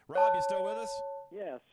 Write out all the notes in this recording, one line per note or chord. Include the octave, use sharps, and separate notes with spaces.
C#5 A5